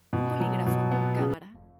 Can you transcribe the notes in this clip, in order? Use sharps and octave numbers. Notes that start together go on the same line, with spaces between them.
B2
F#3
B2
B3
C#3